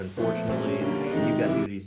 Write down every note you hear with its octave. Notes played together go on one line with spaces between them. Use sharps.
A#2 F3 A3 B3
A#2 F#3 A3 C4
C#4
D3 G3 A#3 C#4
D4
C3 D#3 G#3 D#4
C3 E3 G3 E4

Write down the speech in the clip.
unfortunately. Right. You've got duties